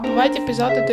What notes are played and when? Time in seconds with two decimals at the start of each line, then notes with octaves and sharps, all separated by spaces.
0.04 C4 D4 A#4
0.47 C#3
0.69 G#4 E5